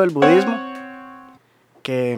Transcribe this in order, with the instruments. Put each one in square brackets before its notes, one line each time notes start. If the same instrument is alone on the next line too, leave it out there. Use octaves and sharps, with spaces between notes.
[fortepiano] C4 C#5 F#5